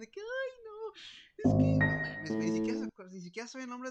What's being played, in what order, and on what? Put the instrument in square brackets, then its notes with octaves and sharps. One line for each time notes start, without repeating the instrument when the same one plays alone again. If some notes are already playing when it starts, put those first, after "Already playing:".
[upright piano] G#1
A#6
[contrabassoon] A2